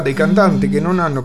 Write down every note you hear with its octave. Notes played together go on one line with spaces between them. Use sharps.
G3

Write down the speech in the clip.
dei cantanti che non hanno